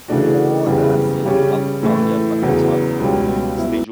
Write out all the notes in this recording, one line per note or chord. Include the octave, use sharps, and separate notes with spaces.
C#3 E3 A3 D4 F#4
F#1 E2 C#3 G3
C#3 G3 C#4 G4
A2 E3 A3
E2 C#3 F#3
C#2 B2 G3 C#4
F#3 B3 E4